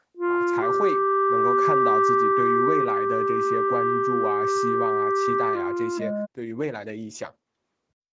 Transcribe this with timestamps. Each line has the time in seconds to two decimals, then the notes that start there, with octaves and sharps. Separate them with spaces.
0.17 F4
0.62 G4
2.86 G4
5.55 F4
5.99 G#3